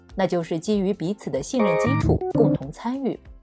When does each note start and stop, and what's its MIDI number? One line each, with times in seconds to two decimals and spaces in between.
1.59 1.85 68
1.59 1.85 72
1.59 1.85 75
1.59 1.85 82
1.59 1.85 85
1.59 1.85 86
1.86 2.01 45
1.86 2.01 51
1.86 2.01 82
1.86 2.01 86
2.03 2.16 39
2.03 2.16 45
2.03 2.16 51
2.03 2.16 52
2.21 2.31 66
2.35 2.56 50
2.35 2.56 51
2.35 2.56 60
2.35 2.56 62